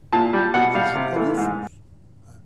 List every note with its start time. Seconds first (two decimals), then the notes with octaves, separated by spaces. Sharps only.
0.12 A#2 A5
0.33 G3
0.54 B2 F#5
0.74 G3 F5
0.95 C3
1.16 E3 A3
1.37 G#2